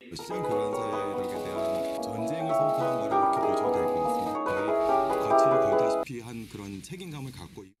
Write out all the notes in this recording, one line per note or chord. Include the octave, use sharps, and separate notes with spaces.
A#4
D#4 G#4 B4
B4
B3 A#4 C#5
G3 A#4 C#5
D#4 B4 D#5
B3
G#3
E4
C#4
A#3
E4
C#4 G5
C#5 E5
G#3
E4 B4 D#5
C#4
G4 A#4
G3
A#4
D#4 G#4
B3
G#4
G#3
A#3
D#4
C#5
D#4 B4
A#4
E4 G#4
C#4 G4 A#4
G#3 G#4 B4
E4 G4 A#4
C#4 G#4 B4
G#3 G#4 B4